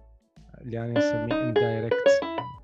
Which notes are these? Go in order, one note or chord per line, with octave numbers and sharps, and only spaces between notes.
D4
D#4
G#4
B4
C#5
E4
B5